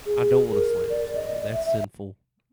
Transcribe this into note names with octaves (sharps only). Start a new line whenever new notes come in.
G#4
G#4
A#4
D5
D#5
E5
E5